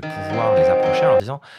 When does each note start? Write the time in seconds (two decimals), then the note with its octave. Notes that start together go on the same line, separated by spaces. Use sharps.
0.03 D#3
0.29 F#3 C4
0.56 D#3
0.83 F#3 C4